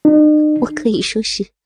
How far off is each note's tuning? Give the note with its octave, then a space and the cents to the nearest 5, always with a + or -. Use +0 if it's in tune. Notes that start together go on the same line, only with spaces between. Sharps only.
D#4 -45